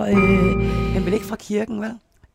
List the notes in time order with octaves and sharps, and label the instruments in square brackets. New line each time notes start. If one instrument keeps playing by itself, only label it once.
[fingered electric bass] A1 A#2 [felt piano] G3 D#6 D7